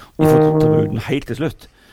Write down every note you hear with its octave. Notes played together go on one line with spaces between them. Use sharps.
D#3
D#3